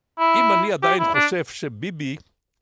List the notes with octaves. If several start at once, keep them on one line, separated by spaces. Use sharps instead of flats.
E4
G4
E4
D4